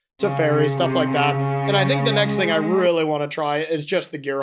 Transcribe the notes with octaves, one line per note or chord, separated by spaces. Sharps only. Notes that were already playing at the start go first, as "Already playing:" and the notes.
C#3
C#3
C3
C#3
C#3
G#3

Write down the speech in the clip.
Teferi, stuff like that. And I think the next thing I really want to try is just the Gear